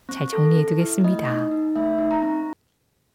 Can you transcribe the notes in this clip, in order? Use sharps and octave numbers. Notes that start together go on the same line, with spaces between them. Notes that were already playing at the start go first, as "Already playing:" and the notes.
C4
A4
C4
E4
A3 D#5
D#4
D#4
A3 E5
D#4
A#5
C4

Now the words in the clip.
잘 정리해 두겠습니다.